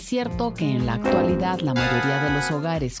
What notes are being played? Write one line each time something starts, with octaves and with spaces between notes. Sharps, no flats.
A#1 F3
G#3
A1 D2 G2 C4 F#4 C5
A#3 F5 F#5 G#5 A5 B5 D#6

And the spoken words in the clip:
cierto que en la actualidad la mayoría de los hogares